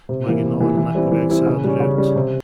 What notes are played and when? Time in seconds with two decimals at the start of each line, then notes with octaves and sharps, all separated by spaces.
0.09 C3
0.27 E3 A#3 E4 G4
0.43 C3
0.60 E3 A#3 E4 G4
0.77 E3
0.95 G3 C4 E4
1.12 E3
1.29 G3 C4 E4
1.46 C#3
1.64 G3 C#4
1.80 C#3
1.98 G3 C#4
2.16 C3